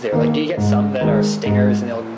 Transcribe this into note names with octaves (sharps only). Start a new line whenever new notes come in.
D#3 A#3
G#2
D#3 G#3
G#2